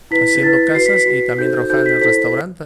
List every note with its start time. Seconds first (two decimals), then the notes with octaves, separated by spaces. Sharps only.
0.11 E4 B4 B6
0.28 B6
0.43 E4 B4 A6
0.74 F#4 C7
0.78 B4
0.86 B6
0.96 B6
1.06 F#4 B4
1.38 D#4 F#4 A4 C5 G6
1.54 G6
1.70 D#4 F#4 A4 C5 G6
1.86 B6
2.01 E4 A4 C5 B6